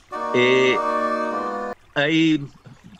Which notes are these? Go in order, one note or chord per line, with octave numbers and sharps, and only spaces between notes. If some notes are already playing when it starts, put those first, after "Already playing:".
A#3 D#4 F#4 D5
A#3 D#4 F#4
G#3 B3 F4